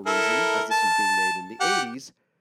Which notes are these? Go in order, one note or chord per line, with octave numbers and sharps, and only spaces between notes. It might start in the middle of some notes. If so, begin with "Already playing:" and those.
E4 A4 A#4
A5
G4 F#5